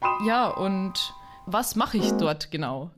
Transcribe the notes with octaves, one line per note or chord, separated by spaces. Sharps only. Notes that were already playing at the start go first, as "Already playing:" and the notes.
G5 B5 C6 D#6 E7
G#3 A#3 C4 F#4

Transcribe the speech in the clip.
Ja, und was mache ich dort genau?